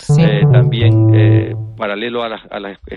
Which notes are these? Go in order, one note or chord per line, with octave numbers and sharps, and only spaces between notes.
D3
E3
D3
B2
A2